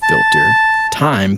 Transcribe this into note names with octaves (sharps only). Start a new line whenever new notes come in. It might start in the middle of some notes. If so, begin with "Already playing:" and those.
A5